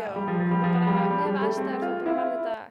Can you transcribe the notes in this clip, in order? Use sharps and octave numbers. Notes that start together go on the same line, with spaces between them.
G3
F3
F3
G3
F3
G3
G3
G3
A3
C4
F4
E4